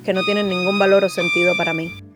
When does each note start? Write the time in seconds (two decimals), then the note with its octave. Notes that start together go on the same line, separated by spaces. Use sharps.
0.16 D#6
0.51 D#6
1.18 D6